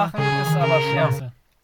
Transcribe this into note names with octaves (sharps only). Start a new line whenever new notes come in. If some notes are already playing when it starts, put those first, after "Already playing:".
C#3 G#4
C#3
D#3
C#3 A#4